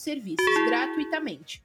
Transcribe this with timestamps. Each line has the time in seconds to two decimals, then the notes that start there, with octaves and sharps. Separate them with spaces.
0.39 F#4
0.47 G#4
0.56 E4